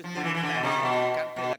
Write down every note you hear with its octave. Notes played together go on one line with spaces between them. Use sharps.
F3
D3
E3
E3
D3
B2
C3
B2
B2